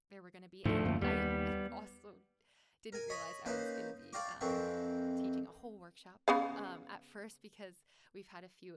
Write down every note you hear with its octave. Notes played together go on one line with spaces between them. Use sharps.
D2 G#2 D3 F3 A3
F#2 A#3
D#2 G3 B3
A#4 G#5
C#5 D#5 G#5 B5
A#3 C#4 D#4 B4 C5
D5 F5 G5 A#5 C#6 D6
F2 E3 C4 A#4 G5 C#6
C#3 B3 F5